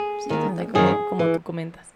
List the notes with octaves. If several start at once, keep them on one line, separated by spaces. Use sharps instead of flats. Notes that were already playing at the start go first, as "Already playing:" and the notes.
Already playing: G#4
D#2 D#3
F#2 D#3 G#4
E3